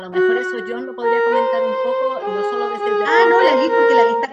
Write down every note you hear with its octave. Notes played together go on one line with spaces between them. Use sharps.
F#4
A#4
C5
G#4
G#4
A#4
C5
A#4